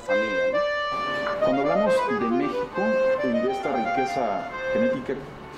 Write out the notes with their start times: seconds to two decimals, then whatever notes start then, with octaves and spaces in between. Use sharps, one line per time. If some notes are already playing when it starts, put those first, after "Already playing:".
0.09 C5
0.53 D5
1.41 D#5
1.52 F5
1.64 D5
1.70 F5
1.75 D#5
1.86 C5
1.97 B4
2.08 G#4
2.19 G4
2.30 F4
2.42 G4
2.53 B4
2.74 C5
3.19 D5
3.34 D#5
3.48 G5
3.63 F5
3.74 G5
3.85 F5
3.97 G5
4.08 F5
4.52 C5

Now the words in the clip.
familia. ¿no? Cuando hablamos de México y de esta riqueza genética,